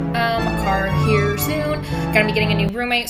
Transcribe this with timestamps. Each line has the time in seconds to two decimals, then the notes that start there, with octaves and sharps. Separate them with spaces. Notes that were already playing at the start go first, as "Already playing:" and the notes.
Already playing: C#2 C#3 E3
0.37 A#1 A2 E3 A5
0.62 A#5
0.87 G1 F2 D3 C#6
1.03 E6
1.12 D6
1.37 A1 G2 D3 C#6
1.87 C#2 C#3 E3 A5
2.38 A#1 A2 E3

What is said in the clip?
um, car here soon. Gonna be getting a new roommate.